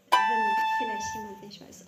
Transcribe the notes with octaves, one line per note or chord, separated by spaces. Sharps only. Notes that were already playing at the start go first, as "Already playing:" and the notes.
G5 A5 B5